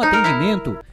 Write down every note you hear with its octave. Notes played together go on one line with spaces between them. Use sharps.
D#4
A#4
E4